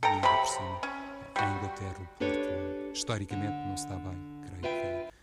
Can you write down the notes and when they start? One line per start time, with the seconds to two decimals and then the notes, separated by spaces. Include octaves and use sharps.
0.03 A4 G5 A#5
0.23 C3 F#3 B5
0.83 C#4
1.36 G3 F#4
2.20 D4 G4 A4 B4 C#5
3.30 D3
4.63 F4 B4 E5 G5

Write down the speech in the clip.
e ainda por cima eh, em Inglaterra o Porto historicamente não está bem. Creio que